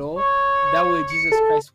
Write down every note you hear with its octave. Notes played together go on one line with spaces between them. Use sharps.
C#5
C#7
A4